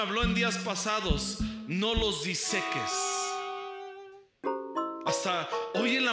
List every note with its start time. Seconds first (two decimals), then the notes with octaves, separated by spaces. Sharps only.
0.23 F#3
1.10 G3 C4
1.39 A3
1.97 E4
2.49 E4 F#5 C#6 D#6
2.91 G4
4.44 C#4 F#4 G4 A4 C5 A#5
4.75 E4 D#5 C6 E6
5.06 B4 C#5 E5 G#5 A#5 C#6
5.52 A#4 E5 G#5 A5 C#6
5.74 C#4 F#4 A#4 C5 D#5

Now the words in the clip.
habló en días pasados, no los diseques hasta hoy en la